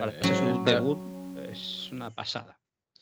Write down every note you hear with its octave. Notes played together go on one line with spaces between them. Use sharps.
F#3 C#4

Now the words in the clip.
Para hacer su eh, debut es una pasada.